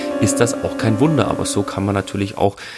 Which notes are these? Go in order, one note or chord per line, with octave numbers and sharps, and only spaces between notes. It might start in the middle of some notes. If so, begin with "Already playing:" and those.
Already playing: C4 D4 F4 G4
C#4
C4
C#4
C#4
C4 D4
D4
C#4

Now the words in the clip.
ist das auch kein Wunder. Aber so kann man natürlich auch